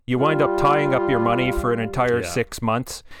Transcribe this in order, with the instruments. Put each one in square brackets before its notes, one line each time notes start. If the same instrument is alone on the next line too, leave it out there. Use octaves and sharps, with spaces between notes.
[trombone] G3 [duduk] F4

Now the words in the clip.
You wind up tying up your money for an entire Yeah. six months,